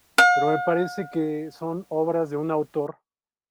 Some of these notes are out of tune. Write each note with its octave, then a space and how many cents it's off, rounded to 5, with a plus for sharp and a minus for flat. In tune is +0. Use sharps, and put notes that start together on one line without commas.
F5 +45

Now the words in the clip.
pero me parece que son obras de un autor